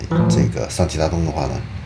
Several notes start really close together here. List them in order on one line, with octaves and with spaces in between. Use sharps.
E3 F3 A2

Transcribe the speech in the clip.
这个上汽大通的话呢。